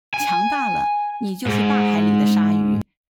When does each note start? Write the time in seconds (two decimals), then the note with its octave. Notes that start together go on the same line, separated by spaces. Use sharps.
0.14 G#5
1.46 G#2